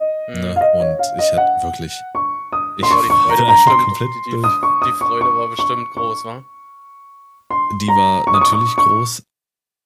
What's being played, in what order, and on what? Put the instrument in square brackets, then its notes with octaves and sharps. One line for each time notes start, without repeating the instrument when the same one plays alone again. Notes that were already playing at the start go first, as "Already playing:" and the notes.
Already playing: [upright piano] D#5
F5
D#5
C#5
F5
D#5
F#5
C#6
D#6
C6
C#6
C#6
A#5
A#5
C6
D#6
C#6
D#6
C#6
C#6
C#6
C#6
C6
A#5
C#6
D#6
C#6
C#6
C#6